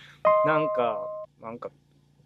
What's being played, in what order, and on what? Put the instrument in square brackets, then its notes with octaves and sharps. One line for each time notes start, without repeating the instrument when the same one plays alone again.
[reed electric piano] D#5 C6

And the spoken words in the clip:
なんか、なんか、